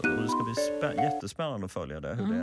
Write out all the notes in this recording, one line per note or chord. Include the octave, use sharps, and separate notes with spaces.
B3 D#4 F4 G4 F#6 D#7
B5 C6
D4 A4 C#5 D5
F5 F#5